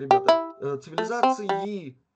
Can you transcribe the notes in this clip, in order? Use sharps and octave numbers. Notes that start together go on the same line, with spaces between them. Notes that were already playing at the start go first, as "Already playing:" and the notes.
G4
E4
A3
C4
G3